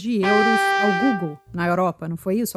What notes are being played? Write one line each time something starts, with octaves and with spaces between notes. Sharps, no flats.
G4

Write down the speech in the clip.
de euros ao Google na Europa, não foi isso?